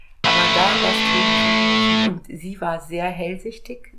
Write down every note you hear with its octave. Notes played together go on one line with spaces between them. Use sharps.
A3 B4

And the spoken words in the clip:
Aber da was tun zu dürfen. Und sie war sehr hellsichtig.